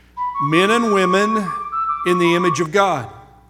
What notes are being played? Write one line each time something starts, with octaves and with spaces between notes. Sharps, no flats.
B5
C#6
D6
C#6
D6
C#6
C#6
D6
E6
D6
C#6
B5
D6
C#6